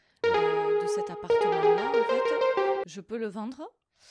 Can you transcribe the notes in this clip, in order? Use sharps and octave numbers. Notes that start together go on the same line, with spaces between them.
A#4
G#4
A#4
G#4
G4
G#4
A#4
A#4
C5
A#4
C5
G4